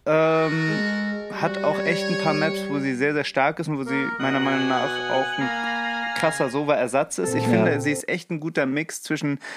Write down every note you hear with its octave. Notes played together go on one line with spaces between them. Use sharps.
F#4 A4 A#4
G#3
G3 F#4
C#5
A#3 A#4
B2 D#5 F#5 D#6
G#5
A#3 F5 A#5 B5
C#3
A#2 C4 A4